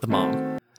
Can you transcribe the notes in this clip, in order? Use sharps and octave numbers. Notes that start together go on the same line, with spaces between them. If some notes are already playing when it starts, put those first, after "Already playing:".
D#3 A3 C4 F#4 A4